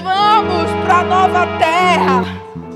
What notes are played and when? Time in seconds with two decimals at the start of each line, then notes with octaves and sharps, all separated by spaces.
0.13 G#3 E4 G#4 A#4
1.75 F#2 F#3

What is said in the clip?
vamos para a nova terra,